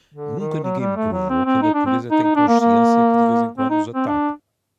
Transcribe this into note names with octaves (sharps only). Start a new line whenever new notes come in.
D3
D#3
F#3
G3
A3
F#3
C4
C4
D#4
D4
C4
D#4
D#4
D4
A#3
A#3
C4
D#4
C4
D4